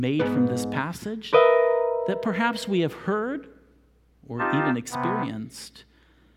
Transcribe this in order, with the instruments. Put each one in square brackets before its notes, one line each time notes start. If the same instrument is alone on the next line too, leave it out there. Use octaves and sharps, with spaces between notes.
[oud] G#2 B3
[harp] A#4 B4 D#5 E5
[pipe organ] C4 D#4 F4 G4 A5
C3 B3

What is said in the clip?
made from this passage that perhaps we have heard or even experienced,